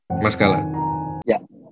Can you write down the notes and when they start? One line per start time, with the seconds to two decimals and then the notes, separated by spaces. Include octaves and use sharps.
0.10 F2 F#5
0.41 D#3 G#5
0.74 A#5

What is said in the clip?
Mas Gala? Ya,